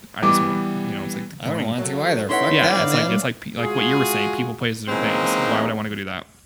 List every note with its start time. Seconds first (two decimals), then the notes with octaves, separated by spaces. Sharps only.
0.23 E3 G3 B3 D6
1.78 F#3 A3
2.29 B3 C#4 D#4 E4 C#5 F#5 C6 B6
2.70 D5 F5
3.59 G#3 F4 F#4 G#4
4.89 E3 G#3 A#3 C4 C#4 D#4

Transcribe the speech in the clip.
I just want. You know, it's like I don't going- want to either. Fuck yeah, that, it's man. like it's like like what you were saying. People, places, or things. Why would I want to go do that?